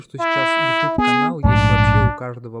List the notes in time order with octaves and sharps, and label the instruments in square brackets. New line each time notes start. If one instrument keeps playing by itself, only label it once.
[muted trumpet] E4
[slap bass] B3 [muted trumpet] G#4
[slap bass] A#1 G#2 A3 [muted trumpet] D4